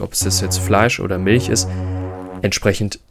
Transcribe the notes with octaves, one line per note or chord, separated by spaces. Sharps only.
F#2
F#2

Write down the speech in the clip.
ob es jetzt Fleisch oder Milch ist, entsprechend